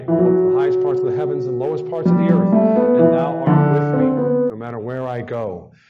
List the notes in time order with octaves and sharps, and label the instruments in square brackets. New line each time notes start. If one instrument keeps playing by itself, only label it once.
[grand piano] E3
F#3
G3
G3
A3
B3
E3
D3
C4
B3